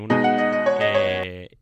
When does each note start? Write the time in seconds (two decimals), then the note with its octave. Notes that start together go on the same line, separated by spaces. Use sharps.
0.10 B2 G#3 D#4 D#5
0.24 F#5
0.38 D#5
0.52 D#5
0.66 C#5
0.81 D#5
0.95 C#5